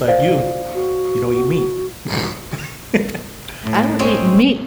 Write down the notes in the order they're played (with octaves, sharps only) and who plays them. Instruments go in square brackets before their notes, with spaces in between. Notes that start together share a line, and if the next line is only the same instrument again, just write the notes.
[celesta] C5 D5 F5
[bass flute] F#4
[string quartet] A2
[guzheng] G#3 C4 C#4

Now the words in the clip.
like you, you don't eat meat. I don't eat meat